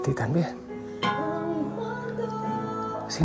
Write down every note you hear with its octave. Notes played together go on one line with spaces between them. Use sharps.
C#3 G#3 C6